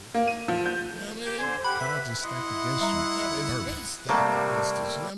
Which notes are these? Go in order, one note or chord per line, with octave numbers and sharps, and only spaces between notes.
A#3
D#7
F3
G6
G4
D3 C5 G#5
G4 F#5 B5
B4 E5 B6
E4 D#5 F#5 C6
G3 E5 A#5
C3 G3 A3 A#3